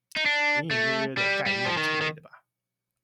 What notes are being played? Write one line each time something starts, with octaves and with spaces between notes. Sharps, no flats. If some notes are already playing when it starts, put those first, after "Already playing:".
D#4
D4
A3
G3
G3
F3
D#3
D#3